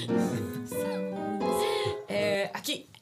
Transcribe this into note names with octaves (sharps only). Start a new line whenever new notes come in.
F#3 A#3 C4 D4 E4 F4
G#3 B3
D4 B4
D#4 G4
F#4 G#4 B4 C5 E5 G#5
D#3 E5